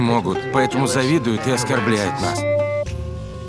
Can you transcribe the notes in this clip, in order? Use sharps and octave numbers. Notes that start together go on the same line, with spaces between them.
G4
G#4
F4
C5
D#3
B2
A3
C#3
F4
D4
D4